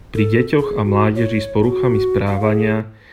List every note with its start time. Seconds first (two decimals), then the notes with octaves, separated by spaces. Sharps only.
0.15 A4
0.59 G#4
0.85 F#4
1.16 C#5
1.63 F#4
2.26 F5
2.40 G#4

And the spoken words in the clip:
Pri deťoch a mládeži s poruchami správania